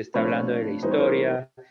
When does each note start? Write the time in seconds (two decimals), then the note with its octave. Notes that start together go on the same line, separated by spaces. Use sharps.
0.14 C3 F3 A3 D4 F4 B4 C#5
0.83 E3 G3 B3 D#4 C5
0.91 C#5
0.99 A#4 C5